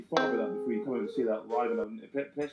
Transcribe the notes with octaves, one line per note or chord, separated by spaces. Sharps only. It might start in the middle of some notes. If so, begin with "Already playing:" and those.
C4 G#4
G4
A#4
A4
A4
A#4